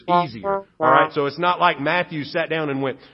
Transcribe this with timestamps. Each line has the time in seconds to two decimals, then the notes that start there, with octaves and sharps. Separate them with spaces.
0.08 F3
0.44 G3
0.80 D#3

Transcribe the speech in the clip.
easier, alright? So it's not like Matthew sat down and went,